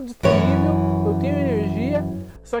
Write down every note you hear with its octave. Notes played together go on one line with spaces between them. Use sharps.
F#2 E3 C#5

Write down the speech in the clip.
disponível, eu tenho energia, só